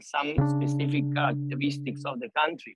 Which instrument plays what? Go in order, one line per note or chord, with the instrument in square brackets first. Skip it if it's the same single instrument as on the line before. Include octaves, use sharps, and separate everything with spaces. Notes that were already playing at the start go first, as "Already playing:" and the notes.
[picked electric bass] C#3 C4 D4